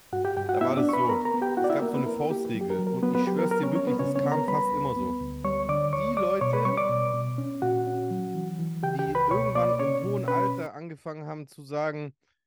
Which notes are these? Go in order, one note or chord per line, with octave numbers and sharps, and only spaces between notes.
G2 F#4 F#5
G4 G5
G2 G4 G5
F#4 F#5
B3 E4 E5
D4 D5
B3 C#6
B4 B5
B3 A#4 A#5
A#4 A#5
B3
G4 G5
E4 F#4 F#5
D5
E4 E5
A#3 A#4
B3 B4
E4 A#4
A#3 G4
F#3
G4
A#4
F#3
A#4
F#3 B3 B4
B3 B4
F#3 G4
A#4
B3 A#4
C#4 C#5
G3 C#4 C#5
B3 B4
C#3 C#4 C#5
C#4 C#5
B3
A#4 A#5
G3 B4 B5
D2
B3
D2
G3 C#5 C#6
D3 D5 D6
D2 C#5 C#6
G3 D5 D6
B2 C#5 C#6
B4 B5
G3 C#5 C#6
D5 D6
B2
B2
C#4
A#2 F#4 F#5
C#4
F#3
E3
E3
C#3 G4 G5
G4 G5
C#2
B4 B5
B2 C#5 C#6
A#3 D5 D6
C#4 C#5 C#6
B2
C#4 B4 B5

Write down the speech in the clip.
da war das so. Es gab so eine Faustregel und ich schwör's dir wirklich, das kam fast immer so. Die Leute, die irgendwann im hohen Alter angefangen haben zu sagen,